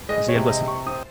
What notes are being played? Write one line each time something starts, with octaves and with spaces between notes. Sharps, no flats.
G#3 D#5
C#5
C3
D#5
C3
C#6
C4 D#6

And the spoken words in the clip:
así, algo así.